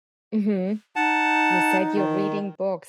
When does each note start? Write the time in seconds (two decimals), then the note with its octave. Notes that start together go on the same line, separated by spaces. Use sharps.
0.96 D#4 F#5 A5
1.95 D#3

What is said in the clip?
Mm-hmm. You said you're reading books.